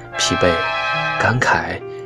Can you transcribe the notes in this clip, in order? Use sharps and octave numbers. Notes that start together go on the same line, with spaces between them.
C5 D5 E5 G5 G#5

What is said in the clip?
疲惫、感慨。